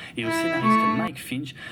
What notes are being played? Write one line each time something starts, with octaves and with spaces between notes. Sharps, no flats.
E4
A3 C#6